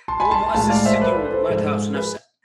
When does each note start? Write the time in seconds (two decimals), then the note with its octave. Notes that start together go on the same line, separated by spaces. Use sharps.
0.08 A5 C6
0.20 G#5 B5
0.31 A5 C6
0.55 A2 G#3 F5 A5
0.70 D5 F5
0.85 C5 E5
1.01 B4 D5
1.16 A4 C5
1.32 A4 C5
1.48 G#2 F3 G#3
1.94 G#4 B4